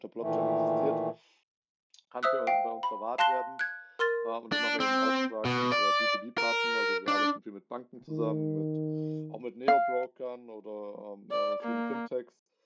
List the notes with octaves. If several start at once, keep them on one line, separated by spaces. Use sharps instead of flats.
A#2 D#3 E3 A3
C5 E5 D#6 E6 F#6
F5 G5
B5
F5 A5 C6 F#6 A#6 G7
F#6 G#6
A#4 C6 F6 A6
D4
C4
B2
D5
A#4
D4
D#3
F5
D5
A#3